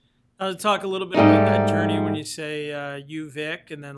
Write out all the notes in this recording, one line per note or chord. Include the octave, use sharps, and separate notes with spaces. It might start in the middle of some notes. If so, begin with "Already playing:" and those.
G#2 G3 A3 D#4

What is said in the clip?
I'll talk a little bit about that journey when you say uh, UVic and then